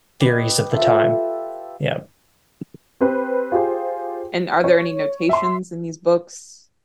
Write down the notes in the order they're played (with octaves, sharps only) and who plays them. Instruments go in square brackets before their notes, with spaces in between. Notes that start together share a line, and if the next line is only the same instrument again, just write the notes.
[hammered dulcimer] G4 B4 D#5
F4 A4 E5
[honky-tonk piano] C4 G4 B4 C5
F4 G4 G#4 C5
C#5
E5 C6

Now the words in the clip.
theories of the time. Yeah. And are there any notations in these books?